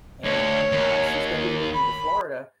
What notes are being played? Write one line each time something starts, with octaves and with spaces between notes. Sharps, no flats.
D2 C#5
D#2
B5